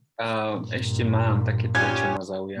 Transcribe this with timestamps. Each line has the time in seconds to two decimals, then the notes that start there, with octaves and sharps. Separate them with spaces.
0.52 G2 A#2
1.75 C#4 F4 G4 G#6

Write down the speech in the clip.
Uh, ešte mám také dve, čo ma zaujali.